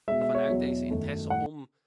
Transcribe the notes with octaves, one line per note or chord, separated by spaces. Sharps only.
B2 G#3 E5
E5
C#5
E2 B2 F#3
F#2 D#3 A3
A2 F#5